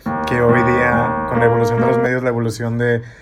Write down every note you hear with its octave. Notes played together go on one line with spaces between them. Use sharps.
D#2
D#2
D#2
A#3
A#3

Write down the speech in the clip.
que hoy día, con la evolución de los medios, la evolución de